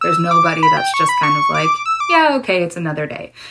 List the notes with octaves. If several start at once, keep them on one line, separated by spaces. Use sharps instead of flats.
E6
D6
B5
G5
C#6
B5
C#6
D6
E6
D6